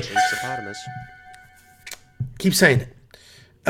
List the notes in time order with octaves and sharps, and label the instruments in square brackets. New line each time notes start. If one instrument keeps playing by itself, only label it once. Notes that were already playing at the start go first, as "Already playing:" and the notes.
[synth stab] F#5 F#6 G6 A6 C7 C#7